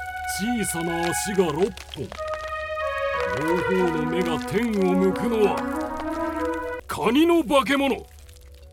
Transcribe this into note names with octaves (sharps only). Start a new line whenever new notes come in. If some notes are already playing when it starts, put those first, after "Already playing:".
Already playing: F#5
F#5
G#5
D#5
D#5
C#5
B4
A#4
B3
C#4
B3
C#4
D#4
E4
B4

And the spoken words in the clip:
小さな足が6 本両方の目が天を向くのはカニの化け物。